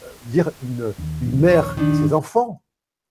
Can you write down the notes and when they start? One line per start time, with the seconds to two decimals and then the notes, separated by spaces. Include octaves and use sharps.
0.98 D#2
1.26 A#1 D#2
1.49 C#5
1.77 D#3 D4